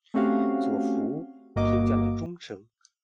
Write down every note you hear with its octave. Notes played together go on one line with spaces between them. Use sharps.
A3 C4 C#4 F#4 G4 F5
G1 G2 A#3 F#4 D#5 D6